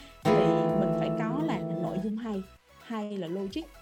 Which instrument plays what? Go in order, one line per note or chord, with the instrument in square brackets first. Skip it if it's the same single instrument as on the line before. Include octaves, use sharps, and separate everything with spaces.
[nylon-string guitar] D#3 E3 A3 F4 G#4 B4